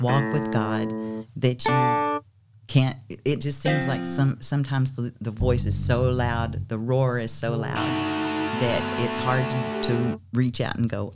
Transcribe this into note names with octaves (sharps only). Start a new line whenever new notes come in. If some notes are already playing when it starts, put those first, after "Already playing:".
A2
D4 A4
F3 C4 C5 F5 B6
F#1 G2
C#3
A3 D#4 F#4
B3
G4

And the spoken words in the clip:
walk with God, that you can't. It just seems like some sometimes the, the voice is so loud, the roar is so loud that it's hard to, to reach out and go.